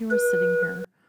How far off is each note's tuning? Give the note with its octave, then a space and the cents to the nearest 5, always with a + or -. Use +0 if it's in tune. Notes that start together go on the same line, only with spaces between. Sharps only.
B4 -30